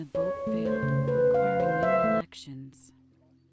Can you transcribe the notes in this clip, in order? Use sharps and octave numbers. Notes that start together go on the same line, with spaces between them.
C#5
A3
C5
C#3
B4
F5
C5
E5
A3